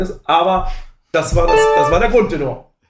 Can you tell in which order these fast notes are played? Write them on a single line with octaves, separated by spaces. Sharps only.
A5 A4 D5